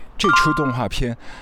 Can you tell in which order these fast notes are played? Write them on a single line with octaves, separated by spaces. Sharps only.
D6 F6 C6